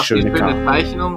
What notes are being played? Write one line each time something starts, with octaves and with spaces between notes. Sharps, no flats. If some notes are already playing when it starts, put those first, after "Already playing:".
D1 D#2 C4 G#4